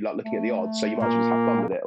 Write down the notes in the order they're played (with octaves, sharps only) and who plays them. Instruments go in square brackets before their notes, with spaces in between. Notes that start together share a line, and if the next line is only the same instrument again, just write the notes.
[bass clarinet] A3
[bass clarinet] A#2 [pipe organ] A#3